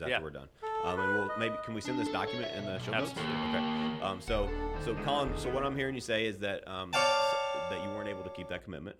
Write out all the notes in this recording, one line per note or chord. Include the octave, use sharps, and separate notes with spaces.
A4
B4
D#5
D4
A4
C#5
E5
B2
B1
C#4
D#2
D#1 F#5
D4 A4
D3 D#3 C5
E2 G#3 D#4 A4
E1
B3
C#5 D5 F5 G5 A5